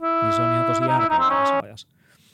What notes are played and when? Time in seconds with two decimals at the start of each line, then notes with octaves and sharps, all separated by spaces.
0.02 E4
0.81 E4
0.88 D#4
0.98 E4
1.09 D#4
1.19 C4
1.30 C#4